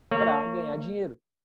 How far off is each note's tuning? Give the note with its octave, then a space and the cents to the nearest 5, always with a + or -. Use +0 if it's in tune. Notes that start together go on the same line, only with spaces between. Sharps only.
A#3 -35 C#5 +0